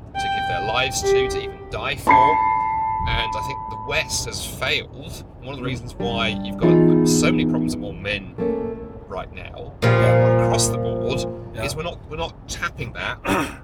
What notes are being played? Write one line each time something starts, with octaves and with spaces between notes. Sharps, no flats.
G5
G4
A5 B5 C7
G3 D4
E3 B3 D#4 F4 G#4
A3 A#3 C#4
A#2 F3 G3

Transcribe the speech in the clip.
to give their lives to, to even die for. And I think the West has failed. One of the Mm. reasons why you've got so many problems among men right now, Yeah. across the board, Yeah. is we're not we're not tapping that